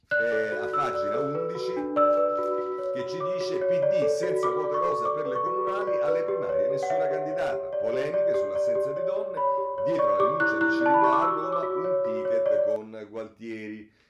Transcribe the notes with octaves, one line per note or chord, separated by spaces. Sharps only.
D5 F#6
A4
F#4
F#4 E6
D5
A4
B4
F#4
D4
D5 E6
B4
F#4
F#4
C#5
F#4
C#5 D6
F#4
C#5
D5
A4
F#4
F#4 D6
D5
C#6
A4
D5 D6
B4
C#6
F#4
F#4
D5
B4
G4
C#5
G4
F#5
C#5 E5
G4
C#5
G4
D5
G4
D5
G4
D5
G4
C#5
G4
C#5 B5
G4
C#5
D5 C#6
G4 D6
E4 F#6
E4 F#6
D5 A5
B5
G4 C#6
D6
F#4 E6
C#5
D6
F#4
C#5
F#4
C#5
D5